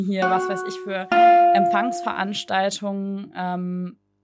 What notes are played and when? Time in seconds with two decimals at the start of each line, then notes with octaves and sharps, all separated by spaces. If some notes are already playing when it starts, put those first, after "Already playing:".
0.22 F#4
1.12 F4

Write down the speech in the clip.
hier, was weiß ich, für Empfangsveranstaltungen, ähm,